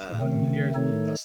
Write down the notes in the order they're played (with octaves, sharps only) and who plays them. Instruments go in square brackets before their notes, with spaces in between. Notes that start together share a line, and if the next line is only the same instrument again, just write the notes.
[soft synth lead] A2
[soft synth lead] C3 [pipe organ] D#3 A3 C4
[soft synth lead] A2
C#3
C3
C#3
[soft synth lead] C3 [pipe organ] D#3 A3 D#4 A4 C#5
[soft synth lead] A2